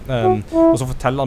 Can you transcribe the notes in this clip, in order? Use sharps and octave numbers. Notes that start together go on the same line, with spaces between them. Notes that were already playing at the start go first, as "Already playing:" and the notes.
F#4
E4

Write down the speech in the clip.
Um, og så forteller